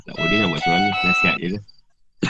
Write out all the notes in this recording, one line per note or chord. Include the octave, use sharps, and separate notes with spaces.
E5
F#5
E6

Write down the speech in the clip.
Tak boleh nak buat macam mana. Nasihat je lah.